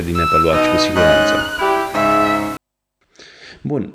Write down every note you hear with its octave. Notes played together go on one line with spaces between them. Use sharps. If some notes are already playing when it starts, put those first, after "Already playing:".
E6
B2 D#4 D#5
G#2 C#4 D#5 F#6
E4 G4
G#2 C#3 E5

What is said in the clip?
din Apple Watch, cu siguranță. Bun.